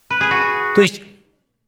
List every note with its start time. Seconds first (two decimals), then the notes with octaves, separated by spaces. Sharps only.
0.10 B4
0.21 G#4
0.31 F#4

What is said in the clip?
То есть